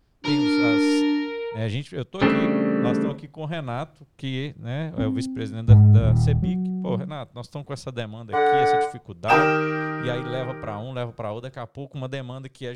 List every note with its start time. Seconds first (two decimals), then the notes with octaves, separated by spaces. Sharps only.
0.25 D4 A#4
2.22 C#3 E3 G3 A3 C4 D4
4.98 C4
5.68 G#2
6.01 D#1
6.42 F#3
8.33 D3 F#5
9.28 D#3 G4 A#4 G5 D#6 E7